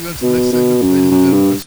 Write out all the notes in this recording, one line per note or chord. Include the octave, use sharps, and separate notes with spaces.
B2
B2
F#2
F#2
G2